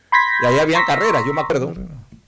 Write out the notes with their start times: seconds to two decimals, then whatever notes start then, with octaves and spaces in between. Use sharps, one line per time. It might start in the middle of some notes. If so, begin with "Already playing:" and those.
0.12 B5 C6 G6 G#6 A#6 B6
0.75 A#5 C6 C#6 E6 A#6 B6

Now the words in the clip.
Y ahí habían carreras, yo me acuerdo